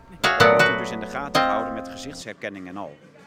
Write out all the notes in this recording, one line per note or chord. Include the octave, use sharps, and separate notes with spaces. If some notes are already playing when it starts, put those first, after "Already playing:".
F#4 G#4 C#5 E5 F5
A#2 F#3 A3 B3 D5 F#5
F#4 B4
C4 F4 D#5